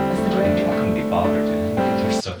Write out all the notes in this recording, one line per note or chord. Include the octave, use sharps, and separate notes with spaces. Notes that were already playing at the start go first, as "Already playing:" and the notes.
Already playing: E2 D3 G3 C4
A3
A3 D4
A3
A3
A3 D4
G3 C4
A3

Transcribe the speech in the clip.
That's the direct path. I couldn't be bothered doing the other stuff.